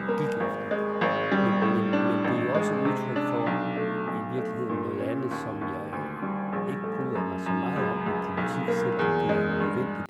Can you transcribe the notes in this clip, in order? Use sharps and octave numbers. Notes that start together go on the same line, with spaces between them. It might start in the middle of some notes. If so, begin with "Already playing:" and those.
Already playing: F1 C2
A#3
G#1
G#3
G#1
G3
A2
D4
A1
G#3
C3
D4
B1
A3
B1
A3
A#2
C#4
D#2
D#2
D2
G3
A#1
A3
F#2
F#2
C#2
C#2
B1
A#3
E2
G#3
G2